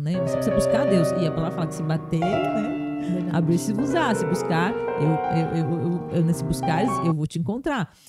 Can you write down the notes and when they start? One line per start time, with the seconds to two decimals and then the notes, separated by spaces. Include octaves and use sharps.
0.14 C3 C#5
0.27 D#5
0.33 D5
0.51 C3 C#5
0.69 D5
0.87 F#3 D#5
1.24 D#3
1.59 D#3
1.97 D#3
2.22 F5
2.33 D3 E5
2.69 D3
3.05 E3
3.43 C3
3.78 A#3 C5
3.90 B4
3.97 A#4
4.15 F#3 A4
4.33 G#4
4.51 B3 A4
4.70 A#4
4.88 B3 C5
5.06 F#5
5.24 D#3 G5
5.60 D#3
5.96 A#3
6.32 C3
6.63 G5
6.69 F#3 G#5
6.88 C#6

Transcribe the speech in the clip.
né? Você precisa buscar Deus. E a palavra fala que se bater, né? Abrir-se usar. Se buscar, eu, eu, eu, eu, eu nesse buscares, eu vou te encontrar.